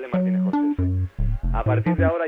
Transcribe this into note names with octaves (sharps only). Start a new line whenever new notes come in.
F#3
D4
F#2
D1
F1
A2
F3
F#2